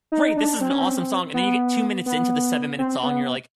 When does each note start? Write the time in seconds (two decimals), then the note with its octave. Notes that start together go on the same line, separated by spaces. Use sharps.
0.12 D#4
0.36 D4
0.61 C4
0.70 C#4
0.81 C4
1.34 B3
2.06 B3
2.78 C4
3.03 B3